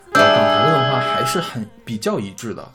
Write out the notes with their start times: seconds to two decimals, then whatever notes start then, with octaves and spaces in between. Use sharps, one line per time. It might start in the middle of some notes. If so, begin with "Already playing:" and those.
0.15 G3 D4 G#4 E5 E6 G6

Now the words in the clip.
呃港台的文化还是很比较一致的。